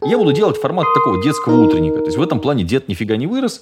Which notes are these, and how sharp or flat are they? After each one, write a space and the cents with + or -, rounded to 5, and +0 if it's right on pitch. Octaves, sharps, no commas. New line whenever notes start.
A4 -45 G5 -10
A#4 +0 C6 -15 D#6 +0
D#4 +5 A#4 +0